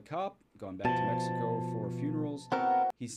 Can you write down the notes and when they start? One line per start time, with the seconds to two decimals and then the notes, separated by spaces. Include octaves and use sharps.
0.85 B2 F3 A5
2.52 B3 C4 F#4 A#4